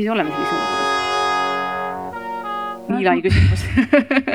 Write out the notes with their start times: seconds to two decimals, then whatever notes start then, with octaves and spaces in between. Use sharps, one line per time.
0.22 F#2 C#3 F#3 G#4
2.11 A#2 F#3 A#4
2.42 G#4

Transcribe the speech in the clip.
siis oleme sellises olukorras? Nii lai küsimus.